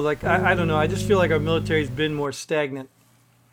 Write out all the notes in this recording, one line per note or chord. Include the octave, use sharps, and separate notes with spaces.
G#1 F#3